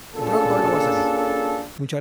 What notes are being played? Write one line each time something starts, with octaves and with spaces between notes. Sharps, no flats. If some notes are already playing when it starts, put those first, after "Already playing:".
A#3 C#4 D4 F4 G#4 A4